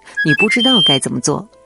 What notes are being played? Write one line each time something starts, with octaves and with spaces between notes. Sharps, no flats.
G#6
G#6
E7
C7
G7